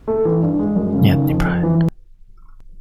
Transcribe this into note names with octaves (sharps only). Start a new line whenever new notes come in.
A3
E3
G2
G#3
F#2
C#3
D#3
F2
F2
E3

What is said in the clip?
Нет, неправильно.